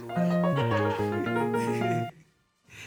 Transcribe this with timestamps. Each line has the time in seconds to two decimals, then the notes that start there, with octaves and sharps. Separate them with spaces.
0.09 F5
0.16 F3 D#5
0.30 D#5
0.44 C#5
0.53 C#3
0.57 A#2 A#4
0.71 G#2 C#5
0.79 G#4
0.85 A#4
0.99 G#2 G#4
1.12 F4
1.26 A#2 F4
1.36 A#4
1.40 G#4
1.54 A#4
1.67 G#4
1.81 F5